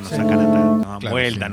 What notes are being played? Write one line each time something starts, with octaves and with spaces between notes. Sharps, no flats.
G#2 D3 A3